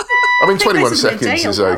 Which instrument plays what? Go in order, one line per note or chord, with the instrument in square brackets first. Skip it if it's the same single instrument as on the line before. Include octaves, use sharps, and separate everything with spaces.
[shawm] B5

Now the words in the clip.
I mean, think 21 this is a seconds is though.